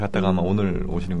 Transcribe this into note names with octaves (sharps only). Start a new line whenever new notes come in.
F#3